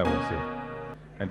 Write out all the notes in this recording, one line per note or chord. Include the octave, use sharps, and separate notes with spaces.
B2 A#3 C#4 G#5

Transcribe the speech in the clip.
I was here. And